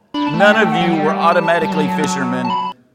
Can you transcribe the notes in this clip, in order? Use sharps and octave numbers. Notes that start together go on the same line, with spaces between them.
D4 B5
A5
A3
G5
A5
G5
F#5
F#3 G5
G3
A5
G3
F#3
A5
B5